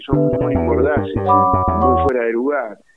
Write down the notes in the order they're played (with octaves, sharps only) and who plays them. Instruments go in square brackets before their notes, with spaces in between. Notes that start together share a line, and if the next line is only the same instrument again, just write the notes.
[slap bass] D3 [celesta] D4 G4 B4 E5
[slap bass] A#2
B2
E2
[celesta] D4 G4 A#4
[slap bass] G2
G2
[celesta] C#5 F#5 B5 D6
[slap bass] F#2
E2
[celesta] C#5 F#5 C#6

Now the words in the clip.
son muy mordaces y muy fuera de lugar.